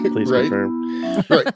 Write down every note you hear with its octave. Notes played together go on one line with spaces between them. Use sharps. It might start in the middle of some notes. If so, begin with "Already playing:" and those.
Already playing: A#3 D4 F#4
B3 E4
F#3 C#4 E4 E5